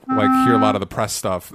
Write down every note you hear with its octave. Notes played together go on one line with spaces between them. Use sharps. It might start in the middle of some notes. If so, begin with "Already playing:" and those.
C4
C4